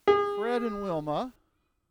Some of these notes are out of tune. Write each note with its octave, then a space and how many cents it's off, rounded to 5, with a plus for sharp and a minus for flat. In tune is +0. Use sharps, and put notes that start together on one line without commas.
G#4 -35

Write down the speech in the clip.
Fred and Wilma